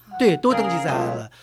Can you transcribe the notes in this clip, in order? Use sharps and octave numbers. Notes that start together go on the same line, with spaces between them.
F#5
C#3 G#4 A#4 F5 G5
C#2 F#3 A3 F4 D#5 C6